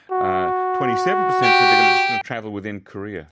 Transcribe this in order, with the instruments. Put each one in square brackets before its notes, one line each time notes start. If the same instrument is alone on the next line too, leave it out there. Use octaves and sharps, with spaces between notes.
[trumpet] F#4
[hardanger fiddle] G4